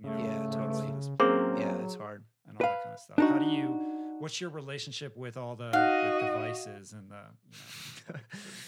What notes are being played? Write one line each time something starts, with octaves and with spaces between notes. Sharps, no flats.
C#3 A3
F#3 A#3 C4 C#4 G#4 C6 E6
B4 F5
D4 D#4 F#4
D#4 F#4 D#5 F5 F#5 F#6